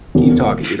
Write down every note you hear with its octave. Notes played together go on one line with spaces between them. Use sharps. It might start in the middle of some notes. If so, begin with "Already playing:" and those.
E1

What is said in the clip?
Keep talking, dude.